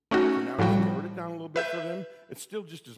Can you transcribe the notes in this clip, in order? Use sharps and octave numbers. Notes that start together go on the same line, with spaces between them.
A3 C#4 D#4 F#4
A2 F3 G3 F#4 G5
B4 E5 G6